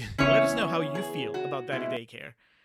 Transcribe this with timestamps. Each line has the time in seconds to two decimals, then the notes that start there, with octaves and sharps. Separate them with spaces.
0.18 C#3 E3 B3 C#4 E4 C#5
0.95 G#4
1.34 F#4
1.72 B2 G#3 B3 E4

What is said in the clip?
let us know how you feel about Daddy Daycare.